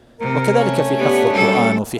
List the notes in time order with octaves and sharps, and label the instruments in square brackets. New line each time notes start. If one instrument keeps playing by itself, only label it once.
[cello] C3 [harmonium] A#4
[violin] A3 C#4
[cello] B3 [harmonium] D4 [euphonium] G4
[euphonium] F#2 [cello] G3 A4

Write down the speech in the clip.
وكذلك في حفظ القرآن وفي